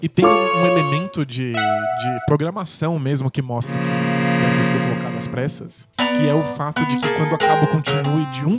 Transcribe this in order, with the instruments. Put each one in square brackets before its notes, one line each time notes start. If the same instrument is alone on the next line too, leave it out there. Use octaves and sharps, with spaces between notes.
[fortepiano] F4 A4 D6 [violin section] C#5
[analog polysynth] E5 F#5
[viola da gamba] C#3 F3 A#3
[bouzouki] B3 D5 A#5
B3
A#3 G#4 A4
G#3 A#4 C5 G5
C#3 F#3 A#4
C4